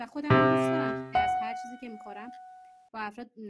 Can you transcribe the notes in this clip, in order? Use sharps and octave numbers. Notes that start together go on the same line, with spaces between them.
C3
F#5